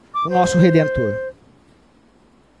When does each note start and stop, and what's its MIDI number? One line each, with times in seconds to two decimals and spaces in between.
0.14 0.28 86
0.30 1.28 72